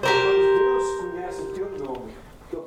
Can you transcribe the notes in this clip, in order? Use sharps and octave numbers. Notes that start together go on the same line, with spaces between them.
G4 A#4 C5